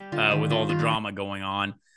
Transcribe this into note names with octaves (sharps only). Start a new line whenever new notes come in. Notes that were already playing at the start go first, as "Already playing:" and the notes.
Already playing: G3 G4
D3 F4
D#3 G4
D#3 F4
D#3 F4
D#4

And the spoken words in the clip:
uh, with all the drama going on.